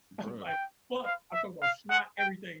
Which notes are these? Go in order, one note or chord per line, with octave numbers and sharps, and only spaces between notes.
G5
F5
E5
F5
F#5
G5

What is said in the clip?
I'm Bruh. like, "Fuck!" I'm talking about snot, everything.